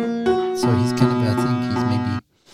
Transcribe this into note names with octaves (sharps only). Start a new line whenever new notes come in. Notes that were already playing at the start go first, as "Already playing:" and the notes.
Already playing: A#3
F#4
B2
B2
B2
B2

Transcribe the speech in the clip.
so he's kind of i think he's maybe